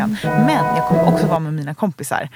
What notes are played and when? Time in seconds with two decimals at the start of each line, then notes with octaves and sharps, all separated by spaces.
0.23 D#3 B4 D#5 F#5 B5
0.56 B4 D#5 F#5 B5
0.90 E3 D#4 G#4 C#5 E5
1.02 F3
1.12 D#3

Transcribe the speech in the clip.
Mm. Men jag kommer också vara med mina kompisar.